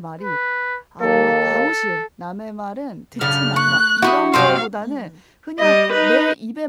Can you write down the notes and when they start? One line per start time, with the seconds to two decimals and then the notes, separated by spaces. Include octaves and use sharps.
0.22 B4
1.01 D#2 A#3 A4
3.21 F#2 C#3 D4 F6
3.56 C#6 F#6
4.02 E4 F#4 G4 B5 D#6
4.34 G2 C3 F#3 C5 D#5 F5 G5
5.59 G3 D#5
5.92 D#4 B4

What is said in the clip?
말이 아 뭔가 다무시해 남의 말은 듣지 마막 음, 이런. 거보다는 음. 그냥 내 입에